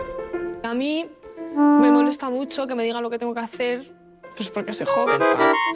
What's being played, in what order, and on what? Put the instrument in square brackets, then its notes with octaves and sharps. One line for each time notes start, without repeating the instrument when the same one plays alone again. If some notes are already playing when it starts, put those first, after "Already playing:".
[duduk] D4
[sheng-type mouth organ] C#5
G#4 A#4 D6
E4 G#4 B4 C5
D4 E4 G4 A#4 B5
A#5 C6 C#6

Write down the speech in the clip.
A mí me molesta mucho que me digan lo que tengo que hacer, pues porque soy joven, tal.